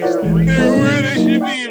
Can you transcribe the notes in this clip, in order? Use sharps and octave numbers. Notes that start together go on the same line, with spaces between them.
E4 F4 A#4 C#5 D5 F#5
A1 E3 G#3 A3
G3 B3 E4 A4 C5 D#5
A2 C3 G#3 A3 D4
F#3 A#3 D#4 E4
D5 F#5 G5 C#6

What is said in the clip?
Yeah, they're where they should be,